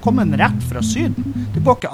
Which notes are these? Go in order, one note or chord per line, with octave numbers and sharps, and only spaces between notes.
G#2 G#3
G#2
B2
E2
G#2 A3
G#2 B3
G#2 B3
C#4
G#2 B3
F#2 D#3